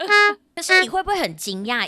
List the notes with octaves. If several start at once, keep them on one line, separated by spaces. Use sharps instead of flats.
G#4
F#4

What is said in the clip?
可是你会不会很惊讶？